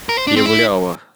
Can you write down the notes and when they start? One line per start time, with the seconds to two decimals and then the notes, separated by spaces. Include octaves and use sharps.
0.09 A#4
0.18 C5
0.27 D4
0.36 C4
0.45 E4